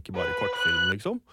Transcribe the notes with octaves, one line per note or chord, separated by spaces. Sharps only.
B4
F#6